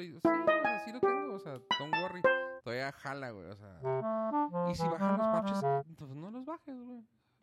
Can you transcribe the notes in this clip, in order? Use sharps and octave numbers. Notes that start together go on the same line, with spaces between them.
E4
D#5
G#5
G4
B5
A5
C5
C3
A3
D4
F3
E3
G3
A3
G3
C#3